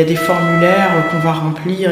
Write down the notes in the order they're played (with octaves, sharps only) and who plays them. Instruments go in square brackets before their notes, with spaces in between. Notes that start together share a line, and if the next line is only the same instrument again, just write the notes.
[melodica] E5